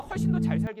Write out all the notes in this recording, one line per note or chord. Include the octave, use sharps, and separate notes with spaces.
G#2 E3 A3